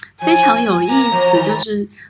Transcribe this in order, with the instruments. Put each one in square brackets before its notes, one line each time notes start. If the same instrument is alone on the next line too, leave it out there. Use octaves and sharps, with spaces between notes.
[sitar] F3 [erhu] G#5
[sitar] A#3 [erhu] A#5
[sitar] F3
D#3